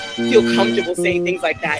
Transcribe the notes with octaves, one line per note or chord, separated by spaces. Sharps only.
A#2
F3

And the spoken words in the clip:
feel comfortable saying things like that.